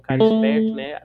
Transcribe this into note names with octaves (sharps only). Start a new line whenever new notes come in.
C3
A3
A3